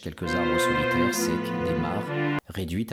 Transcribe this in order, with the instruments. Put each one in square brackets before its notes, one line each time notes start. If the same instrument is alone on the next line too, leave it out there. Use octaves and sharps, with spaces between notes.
[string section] B2 B3 F4 C5
A2 F3 B3 F4 B4
D3 G3 D4 F4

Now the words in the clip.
quelques arbres solitaires, secs, des mares, réduites